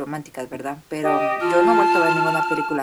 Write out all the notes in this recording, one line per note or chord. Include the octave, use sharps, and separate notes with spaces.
G4 D#5
F4 A5 F6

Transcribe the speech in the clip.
románticas, ¿verdad? Pero yo no he vuelto a ver ninguna película